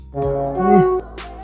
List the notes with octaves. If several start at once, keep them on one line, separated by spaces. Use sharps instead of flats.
C#3
F#4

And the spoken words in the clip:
mm,